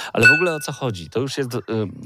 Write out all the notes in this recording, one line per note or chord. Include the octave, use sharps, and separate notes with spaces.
F#6 E7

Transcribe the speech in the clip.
Ale w ogóle o co chodzi? To już jest